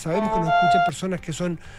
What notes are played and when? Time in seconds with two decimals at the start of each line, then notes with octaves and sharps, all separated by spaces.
0.13 A3 A4
0.47 F5